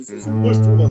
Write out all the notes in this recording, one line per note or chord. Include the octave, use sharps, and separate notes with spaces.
A2